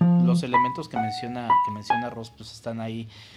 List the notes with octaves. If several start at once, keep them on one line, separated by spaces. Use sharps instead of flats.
F3
B5
F#5
B5
G#5